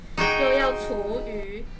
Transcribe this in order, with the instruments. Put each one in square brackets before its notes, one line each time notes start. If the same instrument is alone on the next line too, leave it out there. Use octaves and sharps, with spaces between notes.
[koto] D#4 F#4 G#4 G5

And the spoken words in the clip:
又要厨余，